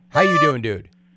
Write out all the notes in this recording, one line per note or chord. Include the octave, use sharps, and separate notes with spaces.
D5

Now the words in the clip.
How you doing, dude?